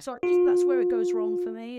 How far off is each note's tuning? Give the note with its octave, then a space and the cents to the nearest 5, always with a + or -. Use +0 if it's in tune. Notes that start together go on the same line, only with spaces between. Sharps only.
F4 +35